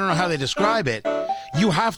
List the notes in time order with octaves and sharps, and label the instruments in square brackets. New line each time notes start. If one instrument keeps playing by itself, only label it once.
[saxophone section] E3 A3 D4 [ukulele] G5
[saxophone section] A2 F#3 A3 D4
[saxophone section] A2 F#3 A3 D4 [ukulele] E5
[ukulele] G5
[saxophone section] B2 F#3 C#4 E4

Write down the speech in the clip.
don't know how they describe it, you have